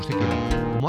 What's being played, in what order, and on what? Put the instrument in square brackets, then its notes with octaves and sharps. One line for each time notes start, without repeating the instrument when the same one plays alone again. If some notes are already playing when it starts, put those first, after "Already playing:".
Already playing: [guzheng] D#3 G#3
G2
[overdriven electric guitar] A#2
[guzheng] G#3
D#3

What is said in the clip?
usted quiera. Como